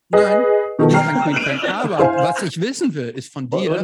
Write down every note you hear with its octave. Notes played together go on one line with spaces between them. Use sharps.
G#4 B4 D#5
B2 D#3 F3 A4
G5 A#5 F6 C7
D7 D#7
E4 C5 F5 G#5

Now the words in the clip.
nein, ich bin kein Queen-Fan. Aber was ich wissen will, ist von or dir.